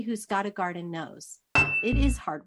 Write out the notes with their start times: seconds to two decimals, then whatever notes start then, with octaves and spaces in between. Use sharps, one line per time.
1.55 E7
1.93 A1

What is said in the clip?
who's got a garden knows it is hard